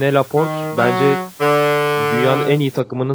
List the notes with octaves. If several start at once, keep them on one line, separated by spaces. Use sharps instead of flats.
D#3
F#3
D3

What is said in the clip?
ne Laporte bence dünyanın en iyi takımının